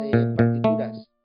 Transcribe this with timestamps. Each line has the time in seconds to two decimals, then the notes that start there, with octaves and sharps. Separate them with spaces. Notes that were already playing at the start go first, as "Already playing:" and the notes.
Already playing: A3
0.13 A#2
0.39 A#2
0.64 A3